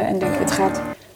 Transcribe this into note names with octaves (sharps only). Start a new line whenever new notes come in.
D#2 D4
C#4
D#2
D4
A#2 D#4
D4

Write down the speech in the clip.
En denk, het, gaat,